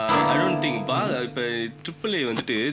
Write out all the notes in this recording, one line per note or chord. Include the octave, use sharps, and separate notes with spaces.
D3 A#3 B3 E4